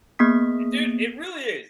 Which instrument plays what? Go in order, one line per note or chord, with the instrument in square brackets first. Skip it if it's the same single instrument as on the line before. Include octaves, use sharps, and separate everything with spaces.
[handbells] A#3 B3 G#4 D#6 B6